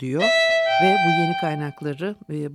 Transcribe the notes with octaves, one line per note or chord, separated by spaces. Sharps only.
E5
G5